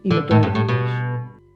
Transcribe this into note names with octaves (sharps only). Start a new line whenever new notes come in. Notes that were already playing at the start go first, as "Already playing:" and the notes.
D3
A2
G2
A2
B2